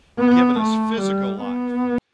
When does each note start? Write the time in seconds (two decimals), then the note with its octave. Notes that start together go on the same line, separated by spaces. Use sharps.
0.18 B3
0.59 A3
1.00 G3
1.42 B3